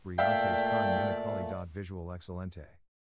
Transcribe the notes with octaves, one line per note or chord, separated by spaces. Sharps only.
A#2 A3 D5 E5 F5 G5